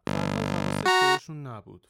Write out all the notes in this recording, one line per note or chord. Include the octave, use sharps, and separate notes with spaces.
G1
F#4 A#5